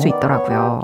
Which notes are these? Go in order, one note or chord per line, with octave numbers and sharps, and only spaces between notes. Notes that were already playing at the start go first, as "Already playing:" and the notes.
Already playing: D#3
B3 D5
B3 C#5
B2 G4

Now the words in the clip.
수 있더라고요.